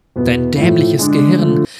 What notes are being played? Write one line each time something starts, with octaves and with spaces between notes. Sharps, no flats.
E2 B2 B3 E4
A2 F3 A3 E4
D3 G#3 D4
D3 F3 A3